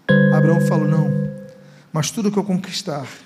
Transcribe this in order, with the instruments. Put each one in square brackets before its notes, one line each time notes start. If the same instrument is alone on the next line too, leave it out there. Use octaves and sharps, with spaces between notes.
[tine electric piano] D3 G3 B4 C5 G#6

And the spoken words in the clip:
Abraão falou: não, mas tudo que eu conquistar